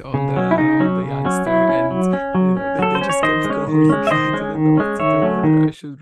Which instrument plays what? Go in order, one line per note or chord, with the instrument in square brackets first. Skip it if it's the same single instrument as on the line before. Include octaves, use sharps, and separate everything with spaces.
[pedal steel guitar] C#3
F#3 C#4
E4
C#3 D#4
F#3 C#4
C#3
F#3 C#4
F#3 E4
C#4
F#3
C#4
F#3
C#4
F#3 A4
C5
C#4
C#5
D#3 C5 D#5
G#3
C#4
D#3
G#3 C#4
E5
D#3 C5 D#5
G#3 C#4
D#3
G#3 C#4
D#3 C#5 E5
F#3 A3 C#4
D#3